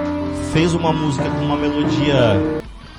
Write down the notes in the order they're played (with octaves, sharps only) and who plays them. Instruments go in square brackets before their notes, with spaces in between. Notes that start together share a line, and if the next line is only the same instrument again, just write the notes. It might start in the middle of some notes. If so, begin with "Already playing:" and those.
Already playing: [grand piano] F2 [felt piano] D4
[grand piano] C3
F3
F2
[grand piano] D2 [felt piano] D4
[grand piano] D3
[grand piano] F3 [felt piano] D#4
[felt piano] D4
[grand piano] A#3 [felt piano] D4
[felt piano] D#4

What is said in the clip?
fez uma música com uma melodia,